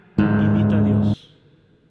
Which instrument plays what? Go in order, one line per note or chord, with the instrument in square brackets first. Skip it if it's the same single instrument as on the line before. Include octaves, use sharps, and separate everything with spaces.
[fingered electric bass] D1 G#2